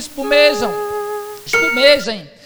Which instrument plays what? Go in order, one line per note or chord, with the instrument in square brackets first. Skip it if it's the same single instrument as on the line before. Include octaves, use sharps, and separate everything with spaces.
[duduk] G#4
[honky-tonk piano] A#4 F6 [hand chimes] C#7